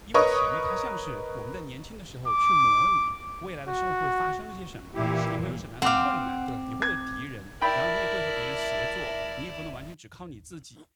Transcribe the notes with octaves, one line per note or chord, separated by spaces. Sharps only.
A#4 B4 C#5 D#5 C#6 D#6
D6
F#4
A#2 E3 E4 G4
C4 F5 F#5 D6
G#6
E4 A#4 D5 E5 G5 A5 B5